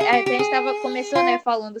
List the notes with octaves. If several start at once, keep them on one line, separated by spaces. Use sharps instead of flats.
G#4
G4
G4
G#4
F4